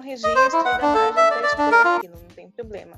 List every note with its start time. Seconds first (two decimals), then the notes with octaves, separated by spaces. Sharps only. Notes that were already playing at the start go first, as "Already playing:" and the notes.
0.24 D#5
0.36 C5
0.53 E4
0.65 F#5
0.82 D4
0.94 A4
1.17 E5
1.31 D5
1.43 D5
1.58 D4
1.71 A#4
1.85 F4